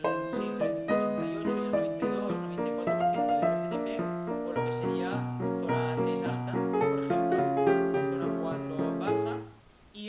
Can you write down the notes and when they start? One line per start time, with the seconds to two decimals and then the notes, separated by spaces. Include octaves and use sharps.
0.04 E3 C5
0.33 G#3 B3
0.60 E3 D5
0.88 G#3 B3 D#5
1.18 E3
1.45 G#3 B3
1.73 E3 D5
2.02 G#3 B3
2.30 F3
2.58 A#3 D4
2.87 F3 E5
3.00 F5
3.14 A#3 D4 F5
3.29 F5
3.42 F3 E5
3.71 A#3 D4
3.99 F3
4.27 A#3 D4
4.56 B2 A#4
4.83 F#3 A#3 C#4
5.12 B2
5.40 F#3 A#3 C#4
5.69 B2 A#4
5.97 F#3 A#3 C#4
6.26 B2
6.53 F#3 A#3 C#4
6.73 G#4
6.81 C#3 A4
7.09 F3 A3 C#4 F4
7.32 F#4
7.38 C#3 F4
7.57 G#4
7.67 F3 A3 C#4 G4
7.94 C#3 G4
8.22 F3 A3 C#4
8.51 C#3
8.79 F3 A3 C#4
9.07 A2 G#4